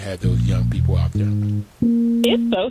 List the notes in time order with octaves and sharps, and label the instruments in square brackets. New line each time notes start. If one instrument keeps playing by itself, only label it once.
[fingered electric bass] A#1
E1
G#2
A#3